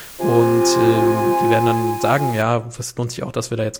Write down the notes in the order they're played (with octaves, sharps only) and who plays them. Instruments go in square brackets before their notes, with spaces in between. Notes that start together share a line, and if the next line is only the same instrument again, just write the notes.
[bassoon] C3 [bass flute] F4 [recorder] G#5